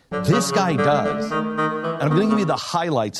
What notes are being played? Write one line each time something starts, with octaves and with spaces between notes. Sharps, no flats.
D3 F#3
C#3
F3
C#3 F#3
G3
D3
G#3
D3
A3
D#3 A3
D#3
E3
D#3 B3
C4
C#3 B3
C4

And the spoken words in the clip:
This guy does. And I'm going to give you the highlights